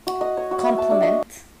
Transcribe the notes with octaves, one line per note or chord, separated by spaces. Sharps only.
F#4
D#5
C#5
F#4
E5
A5
D4
D#5